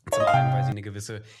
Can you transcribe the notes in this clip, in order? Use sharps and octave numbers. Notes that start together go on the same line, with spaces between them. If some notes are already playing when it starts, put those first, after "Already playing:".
C#5
D#5
F5
C3 G5